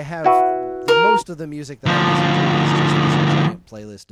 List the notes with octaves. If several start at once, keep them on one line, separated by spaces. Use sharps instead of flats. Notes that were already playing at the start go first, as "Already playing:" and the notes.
E4 F#4 B4
A#4
D2 F3